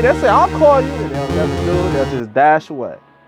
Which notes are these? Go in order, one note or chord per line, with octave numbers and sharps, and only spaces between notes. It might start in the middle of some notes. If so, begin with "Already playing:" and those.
Already playing: D#2 D#3
C#3
F2 F3
C#3
F2 F3
D#2 D#3
C#3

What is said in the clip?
They'll say i'll call you and they'll never do they'll just dash away.